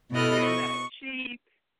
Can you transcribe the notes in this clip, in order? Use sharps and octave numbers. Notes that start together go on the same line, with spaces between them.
B2 E4 A4 D#5 F6 F#6
C#6